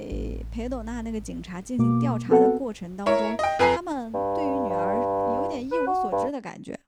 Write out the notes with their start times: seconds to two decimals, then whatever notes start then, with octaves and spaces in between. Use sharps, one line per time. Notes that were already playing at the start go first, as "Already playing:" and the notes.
0.11 A1
1.78 B2 A#3 D6
2.29 B3 C4 F#4 A4 B4 F#5
3.06 E4 A#4 C#5
3.39 D#5 G5
3.59 F2 B4 G#5 A#5 C7
4.14 G2
4.70 G2
5.71 B4
5.87 F#4
6.12 G2